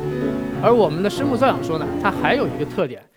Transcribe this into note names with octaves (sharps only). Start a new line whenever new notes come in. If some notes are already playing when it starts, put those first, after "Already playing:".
Already playing: D2 C#3 F#4 A4
B3
A3 C#4
C#2 B2
F4
B1 A2 B3 D4
C#4 F4
F1 F2 C#3 F4
D4
C#4
B3 D4
B1 B2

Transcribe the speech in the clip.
而我们的深部造氧说呢，它还有一个特点，